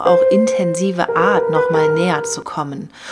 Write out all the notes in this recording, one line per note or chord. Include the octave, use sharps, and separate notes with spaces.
C5
A#4
B4
A#4
B4
A#4